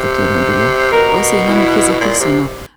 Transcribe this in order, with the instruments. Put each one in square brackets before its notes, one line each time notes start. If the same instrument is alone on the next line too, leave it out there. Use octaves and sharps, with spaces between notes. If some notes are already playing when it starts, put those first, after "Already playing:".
Already playing: [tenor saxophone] C3
[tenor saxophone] B2 [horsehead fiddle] A#4
[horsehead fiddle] E4
[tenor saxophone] A#2
C3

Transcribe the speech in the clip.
katero je bilo. O, se imam nekje zapisano.